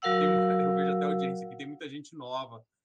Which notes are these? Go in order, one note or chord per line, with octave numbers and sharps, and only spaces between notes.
F#3 F#4 A#4 F5 F#5 E6